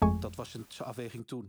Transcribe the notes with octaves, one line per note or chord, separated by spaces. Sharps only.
G1 F2 G#3 A3 G#5 C#6